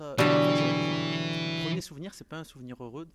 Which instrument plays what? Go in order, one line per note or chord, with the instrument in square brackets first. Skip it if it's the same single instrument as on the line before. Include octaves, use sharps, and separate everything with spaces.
[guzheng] B2 D3 [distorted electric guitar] E3 [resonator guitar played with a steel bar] F#3 G3